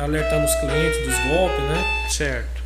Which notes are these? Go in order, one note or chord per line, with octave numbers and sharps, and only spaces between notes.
E5
A#4
F#4 A5
G#4
A5